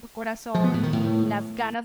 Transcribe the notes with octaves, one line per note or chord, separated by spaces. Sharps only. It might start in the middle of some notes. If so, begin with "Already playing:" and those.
F3
B3
A2
D#3
A2